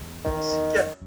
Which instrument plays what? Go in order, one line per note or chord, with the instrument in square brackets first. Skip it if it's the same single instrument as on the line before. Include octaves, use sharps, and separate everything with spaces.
[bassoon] D#3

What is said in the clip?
資格